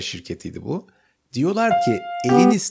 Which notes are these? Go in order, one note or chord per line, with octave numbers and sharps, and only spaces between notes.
F5
B3 G4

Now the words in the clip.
şirketiydi bu. Diyorlar ki eliniz